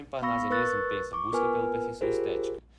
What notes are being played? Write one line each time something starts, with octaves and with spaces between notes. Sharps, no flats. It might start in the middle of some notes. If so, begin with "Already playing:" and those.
B3 F5 B5 C#6 E6 A#6
A#4 B4 C#6 E6 F#6 A6
C#6 D6
B3 F4 A#4 B4 G#5 F6
F4 G4 G#4 A#4 C5